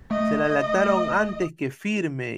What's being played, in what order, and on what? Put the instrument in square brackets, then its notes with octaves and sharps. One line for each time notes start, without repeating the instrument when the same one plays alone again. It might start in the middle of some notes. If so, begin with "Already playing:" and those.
[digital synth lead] A3 [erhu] D#5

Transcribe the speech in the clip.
Se la lactaron antes que firme.